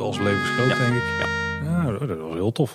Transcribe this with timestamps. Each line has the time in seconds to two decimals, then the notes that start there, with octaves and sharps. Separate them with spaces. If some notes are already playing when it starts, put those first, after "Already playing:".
Already playing: C#3 G#3 B3 F#4
0.16 G#4
0.91 F2 D#3 G#3 A#4